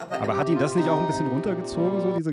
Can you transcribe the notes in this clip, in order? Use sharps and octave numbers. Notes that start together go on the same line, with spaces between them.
C3 D#5
G4
C3
F4
C3 D#4
C3
A#2
G3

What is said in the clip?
Aber, aber hat ihn das nicht auch ein bisschen runtergezogen, so diese